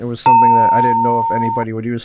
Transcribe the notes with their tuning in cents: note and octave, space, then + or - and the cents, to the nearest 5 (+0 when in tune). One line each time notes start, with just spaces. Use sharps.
A#5 -35